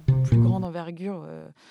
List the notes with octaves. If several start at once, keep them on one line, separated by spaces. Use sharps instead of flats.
C3
A#2